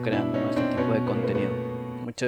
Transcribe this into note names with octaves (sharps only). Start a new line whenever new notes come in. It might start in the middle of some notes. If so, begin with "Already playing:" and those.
Already playing: B2
D4 E4
C#4 D#4
C4 D4
B2 B3 C#4
B3
A#3
A3 B3
A3 B3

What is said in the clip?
creando ¿no? este tipo de contenido. Muchas